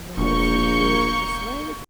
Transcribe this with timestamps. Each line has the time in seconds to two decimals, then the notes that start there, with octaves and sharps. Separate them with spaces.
0.17 E1 A#1 A#3 C#6 G6